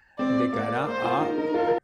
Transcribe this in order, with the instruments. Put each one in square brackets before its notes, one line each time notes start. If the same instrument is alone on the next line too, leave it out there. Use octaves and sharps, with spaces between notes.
[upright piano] C4 [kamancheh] D5
[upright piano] A#3 [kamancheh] D5
[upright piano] A#3 [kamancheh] C5
[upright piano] F4
[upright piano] D#4 [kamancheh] A#4
[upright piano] D#4
F4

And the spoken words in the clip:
de cara a